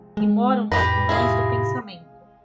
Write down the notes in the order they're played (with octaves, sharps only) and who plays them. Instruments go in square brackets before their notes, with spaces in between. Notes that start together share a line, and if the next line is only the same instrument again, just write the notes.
[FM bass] G#3
[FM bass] F2 [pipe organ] A2 [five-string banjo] G4 B4 [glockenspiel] B5 A#6
[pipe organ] A2 C3 [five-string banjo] E4 F4 G#4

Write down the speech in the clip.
que moram nos porões do pensamento,